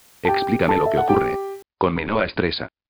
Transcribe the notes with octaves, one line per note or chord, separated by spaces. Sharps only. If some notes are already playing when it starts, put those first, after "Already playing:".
A5
G4 G5
A4 A5
E5
F#5
G4 G5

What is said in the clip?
Explícame lo que ocurre. Conminó a Estresa.